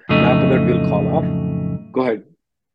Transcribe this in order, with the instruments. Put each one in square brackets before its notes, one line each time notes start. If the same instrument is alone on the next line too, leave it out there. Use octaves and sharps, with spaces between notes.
[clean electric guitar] F2 A2 C#3 F#3 A3 D#4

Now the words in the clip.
and after that we'll call off. Go ahead,